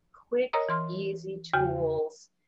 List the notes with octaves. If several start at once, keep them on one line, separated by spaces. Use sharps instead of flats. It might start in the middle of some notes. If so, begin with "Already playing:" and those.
A#4 C#5 D#5 A#5 D#6
E3 C6 F6
E2 C#3 F#4 G5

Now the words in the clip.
quick, easy tools